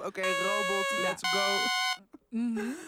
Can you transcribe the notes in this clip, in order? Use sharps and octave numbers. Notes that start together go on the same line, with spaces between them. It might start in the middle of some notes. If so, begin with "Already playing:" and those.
C#5
F#5 C6